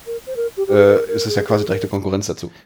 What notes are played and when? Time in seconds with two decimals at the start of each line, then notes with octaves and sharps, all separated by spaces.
0.06 A#4
0.26 C5
0.36 A#4
0.57 G4
0.67 G4
0.77 G#4
0.87 A#4
1.08 A#4
1.28 G#4
1.48 G#4
1.68 A#4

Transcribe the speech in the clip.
äh, ist es ja quasi direkte Konkurrenz dazu.